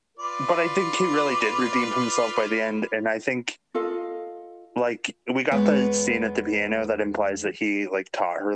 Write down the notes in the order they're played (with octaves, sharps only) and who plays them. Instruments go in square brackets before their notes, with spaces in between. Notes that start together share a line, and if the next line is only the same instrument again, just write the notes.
[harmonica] F4 B4 D5
[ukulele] F4 A4 D#5 F5
[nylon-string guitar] E2 G#3 C#5 [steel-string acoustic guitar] B3